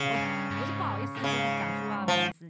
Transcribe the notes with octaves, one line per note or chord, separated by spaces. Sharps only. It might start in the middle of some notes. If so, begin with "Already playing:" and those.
Already playing: C#3
G#2
G2
G2
G#2
A2
G#2 C#3
F3